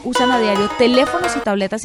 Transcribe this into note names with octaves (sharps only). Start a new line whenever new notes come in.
B4
F#3
G#4
D#4
D#5
B3
A#3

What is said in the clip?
usan a diario teléfonos y tabletas